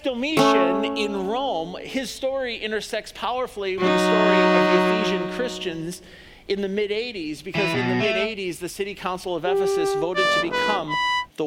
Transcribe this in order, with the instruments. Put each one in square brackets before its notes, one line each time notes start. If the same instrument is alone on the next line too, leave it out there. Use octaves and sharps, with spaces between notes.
[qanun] A3 C#4
[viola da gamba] F#3 D#4
[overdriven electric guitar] E3 B4
B2
A3
[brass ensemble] G4
[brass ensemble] F#1 B1 [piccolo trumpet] D5
[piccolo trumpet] B4
B5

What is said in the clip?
Domitian in Rome. His story intersects powerfully with the story of the Ephesian Christians in the mid 80s because in the mid 80s, the City Council of Ephesus voted to become the